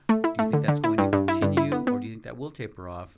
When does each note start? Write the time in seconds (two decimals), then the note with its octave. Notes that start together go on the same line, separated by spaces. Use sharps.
0.09 A3
0.24 E4
0.39 A3
0.53 D3
0.68 D3
0.84 E4
0.98 G2
1.13 G2
1.28 E4
1.42 G2
1.57 E4
1.72 B3
1.87 B3